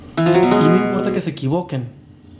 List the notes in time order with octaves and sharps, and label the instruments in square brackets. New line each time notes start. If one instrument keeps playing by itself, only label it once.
[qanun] E3
F3
F#3
B2
G#3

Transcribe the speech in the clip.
Y no importa que se equivoquen.